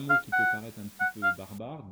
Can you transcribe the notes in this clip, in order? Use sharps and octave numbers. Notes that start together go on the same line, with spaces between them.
F5
F#5
F#5
F5